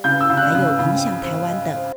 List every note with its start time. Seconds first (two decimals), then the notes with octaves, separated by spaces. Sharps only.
0.04 C#3 G6
0.21 E6
0.30 C#3
0.37 F#6
0.55 C#3
0.79 C#3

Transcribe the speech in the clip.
还有影响台湾的